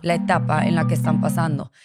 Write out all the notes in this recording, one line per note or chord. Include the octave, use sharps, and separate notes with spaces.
G3 A#3
B2
G3 A#3
B2
G3 A#3
C3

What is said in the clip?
la etapa en la que están pasando.